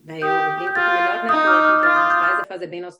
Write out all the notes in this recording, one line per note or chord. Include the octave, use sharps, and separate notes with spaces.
G4 D#6 G6
G6
F4 F6 A6
D#4 D#6 G6
D6 F6
D6 F6
F4 F6 A6
D#6 G6
D#6 G6
F6 A6